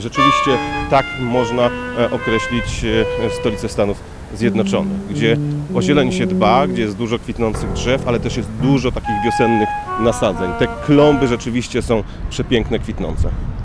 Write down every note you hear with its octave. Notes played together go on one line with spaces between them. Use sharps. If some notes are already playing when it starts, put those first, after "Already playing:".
C#5 D5
D3 G#5
F5
A#4
B3
C5
B4
G3
D3
F#3
E1
D3 D#3 G#3 A#3
G#5
F#4
B3
A#3
D5
A#3